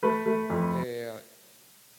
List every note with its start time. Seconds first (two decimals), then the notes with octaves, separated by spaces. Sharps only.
0.03 A3 B4
0.26 A3
0.50 F2